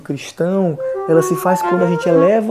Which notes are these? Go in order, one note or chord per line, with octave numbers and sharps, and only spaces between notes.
C5
G4
F#4
A5
F4
A#4
C5
C#4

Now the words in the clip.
cristão, ela se faz quando a gente eleva